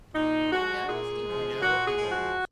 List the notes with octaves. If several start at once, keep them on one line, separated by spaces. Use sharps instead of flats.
A#2 D#4
F3 G#3 F#4
A#2 G#4
F3 G#3
A#2 F#4
G#4
F3 G#3
F#4